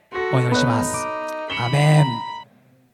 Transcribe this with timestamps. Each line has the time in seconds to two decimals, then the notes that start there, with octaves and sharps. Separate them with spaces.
0.12 F#4 A4 C6 A#6
0.52 B3 D#4 C#5 B5 F#6
0.94 D6
1.50 B5 C#7 E7 G7
1.98 A#5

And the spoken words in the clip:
お祈りします。アメン。